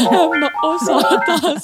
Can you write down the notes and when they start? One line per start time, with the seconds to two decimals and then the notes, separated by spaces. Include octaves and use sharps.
0.05 A#4 C#5 F5 G5 A5 A#5
0.31 F6 F#6 A6 C7 D7 G7
0.54 G#5 A#5 D6
0.85 F#4 G4 C5 E5 F5 G5
1.02 C#5 G5 A5 E6 F6
1.21 A#5 G6 C7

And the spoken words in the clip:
en mä osaa taas.